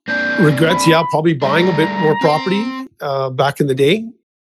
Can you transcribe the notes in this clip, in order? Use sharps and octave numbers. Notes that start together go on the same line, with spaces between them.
A#3 C4 D4 G6
B5
G3 A3 D4 A#5
C4 C5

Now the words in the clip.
regrets, yeah, probably buying a bit more property uh, back in the day,